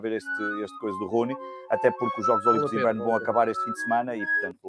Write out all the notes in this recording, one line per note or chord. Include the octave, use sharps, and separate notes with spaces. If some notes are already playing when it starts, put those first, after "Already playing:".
G#6
C#4 F#6
E6
C#4 D#6
C#4 C6
C5 A5
C#6
F#4 C6
C5 A5
C#5 C#6
E6
C#5
E6
C#5
D#6
F#4 D#6
F#6
C#5
E6
F#4
E6
D#4 G#6
D#4
G#6
G#4